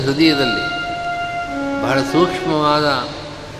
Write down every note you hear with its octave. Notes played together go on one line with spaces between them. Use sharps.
F5
F5
C#4
F#4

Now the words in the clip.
ಹೃದಯದಲ್ಲಿ ಬಹಳ ಸೂಕ್ಷ್ಮವಾದ